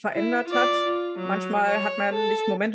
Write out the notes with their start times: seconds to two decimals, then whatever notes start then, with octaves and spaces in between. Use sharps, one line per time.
0.13 E4
0.48 F4 D5
0.85 F4
1.19 F#3
1.67 C#5
2.13 A4